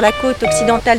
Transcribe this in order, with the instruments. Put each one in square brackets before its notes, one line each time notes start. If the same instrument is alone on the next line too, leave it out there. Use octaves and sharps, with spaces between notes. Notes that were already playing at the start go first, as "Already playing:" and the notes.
[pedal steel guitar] D5 D6
[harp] D#2 [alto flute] D#5 [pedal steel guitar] F#5 D#6